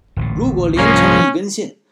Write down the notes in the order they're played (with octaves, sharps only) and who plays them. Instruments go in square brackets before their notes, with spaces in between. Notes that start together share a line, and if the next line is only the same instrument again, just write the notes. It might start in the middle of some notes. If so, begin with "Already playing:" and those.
[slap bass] D1 A1 A#2
[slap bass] C2 G#2 [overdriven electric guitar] F3 A#3 [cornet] C#4